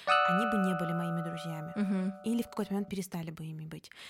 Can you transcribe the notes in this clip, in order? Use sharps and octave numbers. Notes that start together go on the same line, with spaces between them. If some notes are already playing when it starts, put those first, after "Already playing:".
D5 F#5 D#6 E6 F#6